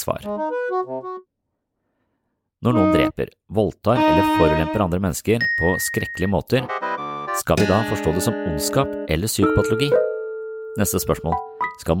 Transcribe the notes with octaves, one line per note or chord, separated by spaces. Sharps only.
G#3
D#4
B4
F#4
C3
F#4
D#4
D#4 D#5
A#6
D#2 G#2 F3 B3
G4 G#4 C5 D#5 E5 F#5
G3 C4 E4 B4 C5 D#5
D2 D3 D6
F4 G4 D5 G5
G#3 D4
D#4 A4 E6 F6
B4 C5 D#5
F#5 G5 B5
B5 D#6 B6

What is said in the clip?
svar. Når noen dreper, voldtar eller forulemper andre mennesker på skrekkelige måter, skal vi da forstå det som ondskap eller psykopatologi? Neste spørsmål, skal